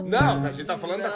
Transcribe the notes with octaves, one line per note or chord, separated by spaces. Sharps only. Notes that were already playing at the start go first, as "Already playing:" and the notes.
Already playing: F#3
C#3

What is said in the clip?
Não, a gente tá falando da Não.